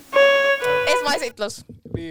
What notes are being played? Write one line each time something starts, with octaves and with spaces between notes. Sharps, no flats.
C#5
B4